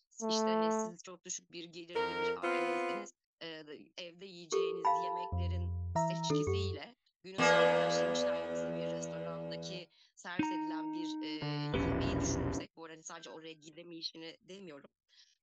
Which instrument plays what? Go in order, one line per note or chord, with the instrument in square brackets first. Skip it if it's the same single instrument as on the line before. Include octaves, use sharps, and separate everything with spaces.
[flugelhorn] A3
[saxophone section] F2 A#4
B3 C4 F4
[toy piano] G4 A4 A#4
[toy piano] F5 B5 [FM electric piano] A5
[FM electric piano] F2
E3 E5 A#5
[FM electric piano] D#3 D4 [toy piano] A4
[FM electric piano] F#2 [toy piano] G4
[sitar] E2 A#3 B3
[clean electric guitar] D#4 A#5
[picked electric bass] D3
[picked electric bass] E1 A#1 [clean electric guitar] C#4 G4 B4